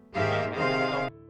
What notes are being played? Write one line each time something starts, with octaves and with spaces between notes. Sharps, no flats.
G#2 D#3 A#3 G4 E5 F5
C3 D#3 G#4 C5 F5